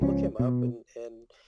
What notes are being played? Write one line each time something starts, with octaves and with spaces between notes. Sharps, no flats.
C#2 F3 C#4
B2